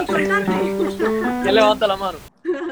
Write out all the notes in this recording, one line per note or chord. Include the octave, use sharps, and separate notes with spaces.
G3
F#3
G3
A3
B3
C4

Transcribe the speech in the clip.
ni contarme. ¿Quién levanta la mano?